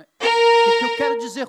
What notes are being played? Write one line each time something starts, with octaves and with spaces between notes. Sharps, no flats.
A#4